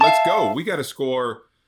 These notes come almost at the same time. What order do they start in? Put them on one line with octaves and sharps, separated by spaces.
A5 E5 F5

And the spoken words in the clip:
Let's go. We got to score.